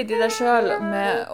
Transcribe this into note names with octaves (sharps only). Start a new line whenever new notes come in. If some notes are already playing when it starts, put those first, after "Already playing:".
A#4
A4
A#3
G#4
E4
A#3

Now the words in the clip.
litt i deg sjøl med